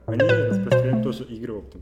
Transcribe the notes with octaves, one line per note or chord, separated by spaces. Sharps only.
A2
C5
A2 B4
G3
B2 C5
A3